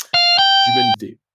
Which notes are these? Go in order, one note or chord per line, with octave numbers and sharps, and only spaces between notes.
F5
G5